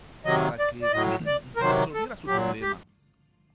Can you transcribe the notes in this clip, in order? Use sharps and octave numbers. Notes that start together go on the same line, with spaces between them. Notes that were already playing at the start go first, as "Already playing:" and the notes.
C3 D#3 F#3 D#5
D5
D5
A2 F#3 D#5
D5
A#4
C3 D#3 F#3 C5
A4
A#2 F#3 G4
G4